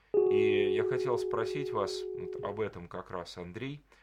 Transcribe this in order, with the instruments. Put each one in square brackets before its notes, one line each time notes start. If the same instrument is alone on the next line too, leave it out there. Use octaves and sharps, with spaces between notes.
[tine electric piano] F#4 G#4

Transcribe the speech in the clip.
И я хотел спросить вас вот об этом как раз, Андрей.